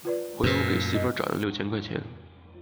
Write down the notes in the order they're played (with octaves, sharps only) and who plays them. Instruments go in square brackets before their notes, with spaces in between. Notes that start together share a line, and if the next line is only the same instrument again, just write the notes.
[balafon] F4 B4 D5
[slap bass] F#2 A#2 [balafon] F#4 B4 C5
[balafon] D#5